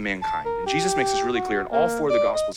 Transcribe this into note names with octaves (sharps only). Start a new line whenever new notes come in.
A5
A#4
G4
F#4
A#3
D5
D#5